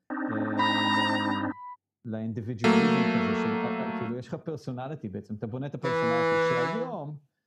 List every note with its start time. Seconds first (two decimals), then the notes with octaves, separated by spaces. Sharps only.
0.10 C4 D4 D#4
0.59 A#5 B5
2.64 F#3 A3 A#3
5.83 E3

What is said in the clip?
אה, ל- לאינדיבידואליזם כזה של, אה, אה, כאילו יש לך פרסונליטי בעצם, אתה בונה את הפרסונליטי, שהיום